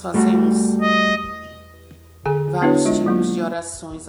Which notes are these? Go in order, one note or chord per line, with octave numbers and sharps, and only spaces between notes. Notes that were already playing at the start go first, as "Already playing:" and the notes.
G3 A3 F#4
D#5
D3 G#4 G#5
B3 D4 E4 F#4 B4 C#5
G#3 F4 D#5
F#3 A#3 F4